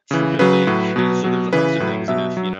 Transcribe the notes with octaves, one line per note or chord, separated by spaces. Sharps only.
C#3 E3
C#3 F#3 B4
A2 F#3
B2 F#3
B2 F#3
C#3 E3 B4
A2 F#3
B2 F#3 E5
F#3